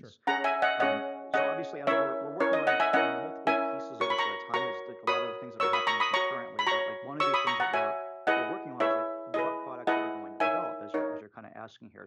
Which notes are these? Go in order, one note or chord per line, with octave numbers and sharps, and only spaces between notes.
C#4 G#4 C#5 F#5 A#5
E5 G#5
D#5 F#5
C#4 G#4 C#5 D#5 F#5
C#4 G#4 C#5 D#5 F#5
C#4 E4 A#4 C#5 E5
C#4 E4 A#4 C#5
D#5
D#5 F#5
E5 G#5
C#4 E4 A#4 D#5 F#5
C#4 E4 A#4 E5 G#5
F#4 A#4 C#5 C#6
B5
A#5 C#6
F#4 A#4 C#5 A#5 C#6
F#4 A#4 C#5 B5 D#6
F#4 A#4 C#5 C#6 E6
B5 D#6
A#5 C#6
B5 D#6
F#4 C#5 A#5 C#6
B5
F#4 C#5 A#5 C#6
F#4 C#5 C#6 E6
B5 D#6
A#5 C#6
F#5 A#5
F#4 C#5 E5 G#5
E4 G#4 B4 D#5 F#5
E4 G#4 B4 C#5 E5
E4 G#4 B4 D#5
E4 G#4 B4 D#5 F#5
D#4 A#4 C#5 E5 G#5
D#4 A#4 C#5